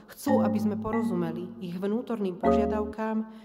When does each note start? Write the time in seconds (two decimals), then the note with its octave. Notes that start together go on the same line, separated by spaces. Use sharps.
0.27 G#2 A3 C5
0.93 A#3
2.44 D#2 A#3 G#4 C#5 D#6